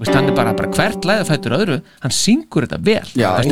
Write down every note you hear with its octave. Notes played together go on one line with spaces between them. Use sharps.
F#3 G3 C#4 D4 G4